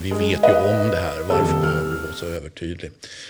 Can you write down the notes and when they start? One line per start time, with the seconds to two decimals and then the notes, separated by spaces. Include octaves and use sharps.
0.11 G#3
0.43 B4 D#5
1.30 D#1 C3 A4 E6
1.63 F6